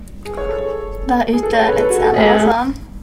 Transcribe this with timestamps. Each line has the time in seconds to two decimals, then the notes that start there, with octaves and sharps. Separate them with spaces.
0.25 G#4
0.37 C#5
0.49 A4
1.33 G#4
1.43 A4
1.54 C#5
1.67 B4
1.79 A4
1.90 F#4
2.04 A4
2.14 G#4
2.26 A4
2.34 G#4